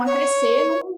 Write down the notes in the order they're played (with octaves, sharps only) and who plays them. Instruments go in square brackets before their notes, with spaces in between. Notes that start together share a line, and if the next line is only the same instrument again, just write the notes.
[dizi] C#5